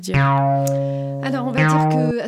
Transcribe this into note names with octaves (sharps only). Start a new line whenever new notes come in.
C#3
D#3